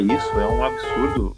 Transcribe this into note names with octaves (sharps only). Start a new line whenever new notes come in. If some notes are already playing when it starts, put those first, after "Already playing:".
A4
G#4
A4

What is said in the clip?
isso é um absurdo